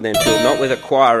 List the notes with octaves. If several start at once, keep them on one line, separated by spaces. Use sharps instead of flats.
E5
D5
D#4